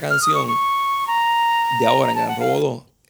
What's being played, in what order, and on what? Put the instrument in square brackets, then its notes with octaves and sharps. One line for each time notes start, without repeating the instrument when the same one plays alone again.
[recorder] F6
D#6
C#6
C#6
A#5
A#5
A5
F#5
F5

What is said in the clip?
canción de ahora, en Gran Robo 2,